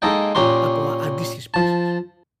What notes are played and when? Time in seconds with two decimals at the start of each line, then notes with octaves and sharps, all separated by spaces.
0.02 G#3 A#3 D#4 A4 D#5 G5
0.35 A#2 C#4 G4 A#4 C6
1.54 F3 A5